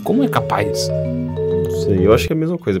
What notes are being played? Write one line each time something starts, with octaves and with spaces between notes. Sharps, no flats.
G#4
D#3 A4
F#2 C#5
F#2 A4
C#5
D#3
D#5
B3
F#2
A4
F#2 A4
A4
E3
G#4
E2 A4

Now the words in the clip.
Como é capaz? Não sei, eu acho que é a mesma coisa.